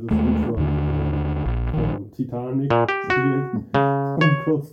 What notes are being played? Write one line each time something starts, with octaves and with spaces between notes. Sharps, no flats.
D#2 G#3 A3
D#2 D3
A#1
A#1 D#3
A#2
G4
F#4
C#3
C#5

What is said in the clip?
das Lied von, äh, von Titanic gespielt. Und kurz